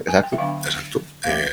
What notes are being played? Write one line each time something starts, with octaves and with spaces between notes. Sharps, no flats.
G#5
G5
E5
D3 F#3 B3 D4 F5
F5
E3 A3 C#4 E5